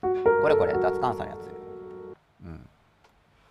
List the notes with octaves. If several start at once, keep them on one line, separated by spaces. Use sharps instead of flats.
F#4
A#4
A4
F#4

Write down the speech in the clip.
これこれ、脱感差のやつ。うん。